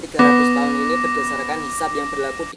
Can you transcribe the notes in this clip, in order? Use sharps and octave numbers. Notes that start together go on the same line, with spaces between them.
B3 D6 A#6 E7